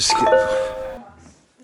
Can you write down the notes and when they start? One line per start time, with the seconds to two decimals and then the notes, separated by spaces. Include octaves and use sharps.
0.10 A5
0.15 E6
0.21 A5
0.26 D#5
0.32 C5